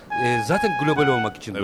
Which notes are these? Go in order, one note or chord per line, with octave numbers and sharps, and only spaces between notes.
G#5
G#5
F#5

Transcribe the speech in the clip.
e, zaten global olmak için evet.